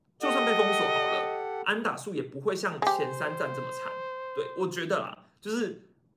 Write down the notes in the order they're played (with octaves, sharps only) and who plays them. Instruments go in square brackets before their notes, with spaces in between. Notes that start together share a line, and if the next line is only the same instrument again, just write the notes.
[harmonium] G4 A4 F#5 [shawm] D#5
[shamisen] G#3 G4 [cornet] C5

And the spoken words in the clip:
就算被封锁好了，安打数也不会像前三战这么惨。对我觉得啦，就是